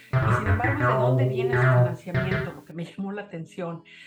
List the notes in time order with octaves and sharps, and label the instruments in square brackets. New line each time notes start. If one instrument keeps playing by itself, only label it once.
[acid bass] C3
A2
B2
G2
A2
B2
C3
B2
C3
B2
C3
B2
C3
B2
C3
B2
C3
C3